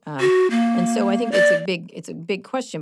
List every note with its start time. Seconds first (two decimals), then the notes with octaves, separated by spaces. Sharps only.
0.20 F#4
0.51 A#3
1.32 D5